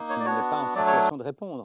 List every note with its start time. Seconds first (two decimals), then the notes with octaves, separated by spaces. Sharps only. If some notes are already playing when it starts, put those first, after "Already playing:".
Already playing: A#3 D#4
0.10 C#5
0.20 D5
0.25 B3 D4 F#4 C#5
0.75 F#3 A3 D4 D5
0.87 C#5